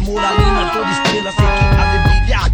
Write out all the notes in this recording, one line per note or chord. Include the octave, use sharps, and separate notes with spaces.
E4 A#5
G#4
G4 G#5
F4
E4
C#4 A#5
G#3
G3 G#5
G#5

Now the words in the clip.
moralina toda estrela sei que há de brilhar.